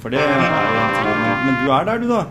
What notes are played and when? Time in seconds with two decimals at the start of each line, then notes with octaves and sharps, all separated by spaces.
0.16 C3 C4
0.27 D3
0.38 F3
0.49 D#3
0.60 G2
0.74 G2
0.89 G2
1.03 G#2 F4
1.14 G2
1.24 G2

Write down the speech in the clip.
For det er jo en ting. Men, men du er der, du, da.